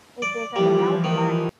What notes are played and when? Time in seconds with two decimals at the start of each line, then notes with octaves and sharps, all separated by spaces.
0.22 D5
0.56 E3 F3 G3
1.04 D#3